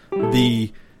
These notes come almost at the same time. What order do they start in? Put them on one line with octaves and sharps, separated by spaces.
G4 G3 E4 A4